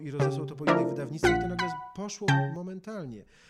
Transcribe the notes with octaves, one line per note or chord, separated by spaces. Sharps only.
C#3 G4
F3 A3 D4 E4 A#4 D5
A#1 F4 F#5 F#6 B6
F#5 B5 F#6
C#3 G5 A5 G6 A#6